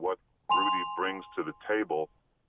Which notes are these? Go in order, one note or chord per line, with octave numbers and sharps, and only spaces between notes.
G#5 C6 F7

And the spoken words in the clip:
what Rudy brings to the table